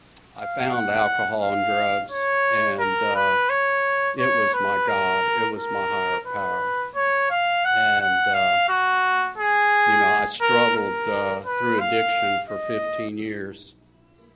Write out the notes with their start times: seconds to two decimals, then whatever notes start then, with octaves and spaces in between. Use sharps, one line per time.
0.39 F5
0.73 F#5
1.42 F5
2.12 C#5
2.80 A#4
3.16 B4
3.50 C#5
4.19 C#5
4.54 B4
4.88 A#4
5.58 A#4
6.27 B4
6.95 C#5
7.30 F5
7.65 F#5
8.00 F#5
8.34 F5
8.69 F#4
9.38 G#4
10.42 A#4
10.77 A#4
11.46 B4
11.80 F5
12.50 D#5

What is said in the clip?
I found alcohol and drugs, and uh, it was my God. It was my higher power. And, uh, you know, I struggled uh, through addiction for 15 years.